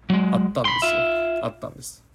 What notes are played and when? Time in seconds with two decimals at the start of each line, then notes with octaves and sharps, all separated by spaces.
0.10 F#3 G#3
0.65 B5 C6
0.82 F4 E5